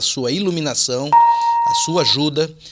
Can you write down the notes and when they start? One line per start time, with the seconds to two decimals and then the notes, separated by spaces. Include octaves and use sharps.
1.13 A#5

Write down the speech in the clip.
sua iluminação, a sua ajuda,